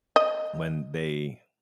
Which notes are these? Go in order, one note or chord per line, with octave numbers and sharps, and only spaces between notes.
D#5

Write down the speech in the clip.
when they